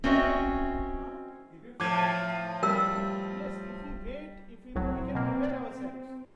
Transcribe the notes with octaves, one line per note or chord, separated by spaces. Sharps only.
C4 C#4 F#4 C#5 D#5 E5
A2 F3 D6 G#6
G3 A#4 E6
C2 A2 F#3 C4
B2 A#3